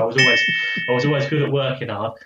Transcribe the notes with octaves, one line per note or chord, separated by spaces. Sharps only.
A6 A#6 C#7 E7 G7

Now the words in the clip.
I was always I was always good at working hard.